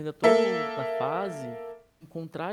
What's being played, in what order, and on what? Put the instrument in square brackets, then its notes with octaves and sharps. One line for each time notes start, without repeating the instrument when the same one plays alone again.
[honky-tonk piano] A#3 A4 E5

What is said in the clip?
eu ainda estou na fase de encontrar